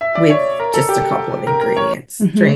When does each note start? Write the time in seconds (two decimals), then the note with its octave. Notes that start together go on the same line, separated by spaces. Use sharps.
0.01 E5
0.15 D5
0.30 C#5
0.60 A#4
0.74 A4
0.89 G4
1.47 A#4
1.61 A#4
1.77 C#5